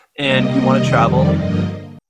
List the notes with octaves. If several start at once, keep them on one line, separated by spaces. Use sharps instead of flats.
C3 G3 A#3 D#5
C3 G3 A#3
F2 C3 D#3 G3
F2 C3 D#3 G3 D5
G2 D3 F3 A#3 D#5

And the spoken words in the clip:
and you want to travel,